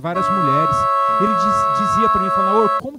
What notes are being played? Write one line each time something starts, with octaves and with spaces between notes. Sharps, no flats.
C#5 E5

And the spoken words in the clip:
várias mulheres. Ele diz, dizia para mim, falava, como